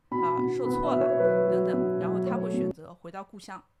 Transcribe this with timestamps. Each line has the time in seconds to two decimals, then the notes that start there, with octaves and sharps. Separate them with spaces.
0.11 B2 B5
0.39 B2
0.65 B3 B5
0.83 E5
0.92 B2
1.01 C#5
1.19 F#3 B4
1.47 F#3
1.74 B2
2.00 F#3
2.26 A3 C#5
2.54 B2